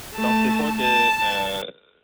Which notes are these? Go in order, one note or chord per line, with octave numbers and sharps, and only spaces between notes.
A3 A5
A5